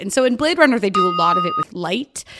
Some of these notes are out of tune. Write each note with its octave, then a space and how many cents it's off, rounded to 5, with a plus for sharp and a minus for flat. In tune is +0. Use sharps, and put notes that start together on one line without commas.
D#6 +0